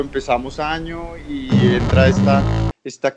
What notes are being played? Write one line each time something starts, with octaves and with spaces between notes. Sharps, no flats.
A2 C3 G3 G#3
G1 A#2
F2 B2 F3 F#3
G#2 B2 G3
A1